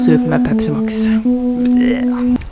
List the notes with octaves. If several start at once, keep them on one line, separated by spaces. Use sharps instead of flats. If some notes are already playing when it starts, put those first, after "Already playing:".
Already playing: B3
A3
B3